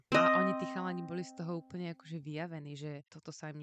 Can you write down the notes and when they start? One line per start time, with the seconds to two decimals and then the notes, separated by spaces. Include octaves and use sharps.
0.12 C4 D#5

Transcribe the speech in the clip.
A oni, tí chalani, boli z toho toho úplne akože vyjavený, že toto sa im